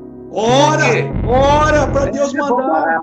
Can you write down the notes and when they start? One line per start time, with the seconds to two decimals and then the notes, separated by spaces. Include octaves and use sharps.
0.49 C#3
1.13 F1 B1